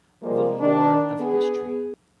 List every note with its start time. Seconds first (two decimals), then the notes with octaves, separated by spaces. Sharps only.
0.23 F3 G3 G#3 A#3
0.60 D#3 D4
1.20 B3 G#4